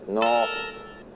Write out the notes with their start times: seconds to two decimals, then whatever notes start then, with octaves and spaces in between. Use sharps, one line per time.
0.22 A4 A#4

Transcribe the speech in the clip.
No